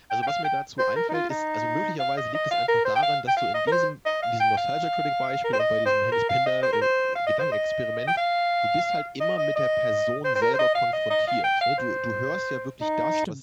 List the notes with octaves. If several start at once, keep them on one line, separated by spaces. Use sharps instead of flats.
G5
G5
F5
G5
C5
A#4
D#4
F4
D#4
F5
D#5
D#5
F5
A#4
C5
G5
F5
G5
F5
D#5
A#4
C5
D#5
F5
G5
F5
A#4
C5
D#5
C5
A#4
F5
D#5
C5
A#4
C5
F5
D#5
C5
D#5
G5
F5
D#5
D#5
D#5
C5
C5
A#4
C5
D#5
F5
D#5
D#5
F5
G5
F5
C5
D#4